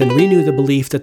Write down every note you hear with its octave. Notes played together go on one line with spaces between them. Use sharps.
G4
B4
G4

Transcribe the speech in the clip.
and renew the belief that